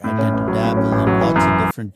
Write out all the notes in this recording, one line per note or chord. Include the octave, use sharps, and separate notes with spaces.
A2
C#4
A1
F#3
A2
C#4
A1
F#3
E3
F#2